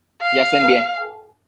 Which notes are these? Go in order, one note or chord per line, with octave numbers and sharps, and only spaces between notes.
F5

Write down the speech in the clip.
ya estén bien.